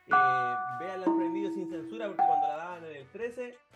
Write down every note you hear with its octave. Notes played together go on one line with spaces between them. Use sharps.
F#5 D6 F#6
E4
F#5 G5